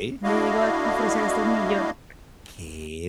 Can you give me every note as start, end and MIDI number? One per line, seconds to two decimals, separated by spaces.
0.24 1.90 57
0.24 1.90 62
0.24 1.90 64
0.24 1.90 66
0.24 1.90 75
0.24 1.90 77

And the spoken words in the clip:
Me llegó a ofrecer hasta un millón. ¿Qué?